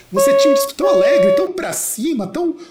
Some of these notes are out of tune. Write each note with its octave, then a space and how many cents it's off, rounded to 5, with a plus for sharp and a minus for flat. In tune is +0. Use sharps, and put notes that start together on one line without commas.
C#5 -5
C#5 +25